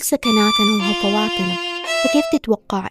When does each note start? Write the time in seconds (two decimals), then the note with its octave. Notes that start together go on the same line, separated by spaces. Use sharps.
0.24 D6
0.81 F4
1.86 E5